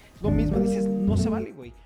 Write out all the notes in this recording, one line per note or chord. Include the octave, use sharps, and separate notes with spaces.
D#1 G#1 D4
G3 A3 A#3
F#2 B2
A3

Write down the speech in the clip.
Lo mismo, dices, no se vale, güey.